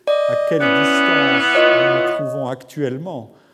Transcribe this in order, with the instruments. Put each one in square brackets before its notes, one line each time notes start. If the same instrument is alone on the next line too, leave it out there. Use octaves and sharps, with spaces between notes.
[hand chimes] D5 [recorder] D#5
[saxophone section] E3 B3 [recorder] C#4
[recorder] F4 [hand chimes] C#5 D#5